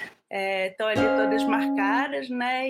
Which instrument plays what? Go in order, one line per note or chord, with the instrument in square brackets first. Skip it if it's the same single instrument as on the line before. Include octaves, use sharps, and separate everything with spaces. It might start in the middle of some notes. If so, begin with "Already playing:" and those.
[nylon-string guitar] C#4 C5 D#5 F5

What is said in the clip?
É, estão ali todas marcadas, né?